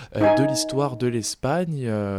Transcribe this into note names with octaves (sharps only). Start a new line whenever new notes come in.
D#4 G#5